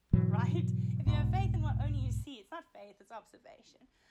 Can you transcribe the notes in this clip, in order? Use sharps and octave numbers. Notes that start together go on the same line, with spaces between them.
G#2 B2 E3 F#3
B1 G#2 B2